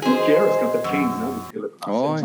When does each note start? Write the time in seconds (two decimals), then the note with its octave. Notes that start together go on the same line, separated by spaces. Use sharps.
0.02 F#4 G#4 B4 C5 D#5
0.84 F#2 E6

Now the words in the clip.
Who cares quand tu as 15 ans d'écrire le français?